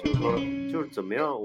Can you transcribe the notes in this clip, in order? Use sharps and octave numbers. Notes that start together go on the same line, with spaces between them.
D4
B2
D4
F#3
C#4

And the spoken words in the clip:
就是说，就是怎么样？